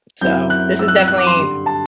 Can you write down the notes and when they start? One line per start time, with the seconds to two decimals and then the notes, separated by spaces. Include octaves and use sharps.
0.21 F#2 F#3 C4 E4 G6
0.50 F#6
0.79 E6
0.88 F#6
1.08 F#6
1.18 D6
1.27 C6
1.37 G2 D3 G3
1.66 A5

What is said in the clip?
So this is definitely